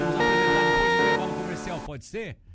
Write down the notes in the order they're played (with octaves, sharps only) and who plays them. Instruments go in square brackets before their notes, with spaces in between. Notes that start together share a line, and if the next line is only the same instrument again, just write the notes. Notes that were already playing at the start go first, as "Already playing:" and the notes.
Already playing: [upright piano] D#2 D3 F3
[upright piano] D#2 [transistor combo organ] A#4
[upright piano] D3 F3
F2
D3 F#3 A3